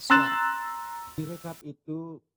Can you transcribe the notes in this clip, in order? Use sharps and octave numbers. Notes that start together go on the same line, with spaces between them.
A#5 C6 E6 F#6 A6 E7